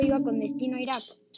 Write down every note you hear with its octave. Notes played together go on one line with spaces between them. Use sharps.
D4
A#3 C#4